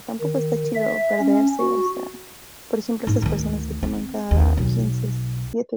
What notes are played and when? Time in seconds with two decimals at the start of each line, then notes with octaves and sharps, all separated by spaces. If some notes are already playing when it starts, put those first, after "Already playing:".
0.21 D#3
0.75 E5
1.19 C#4
1.59 F#4
3.07 G#2 D#4
3.22 D2 D#3
3.83 C4
4.31 D#2
4.57 B1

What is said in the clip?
tampoco está chido perderse, o sea, por ejemplo, esas personas que toman cada 15, 7